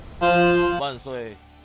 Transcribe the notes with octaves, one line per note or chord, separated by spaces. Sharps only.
F3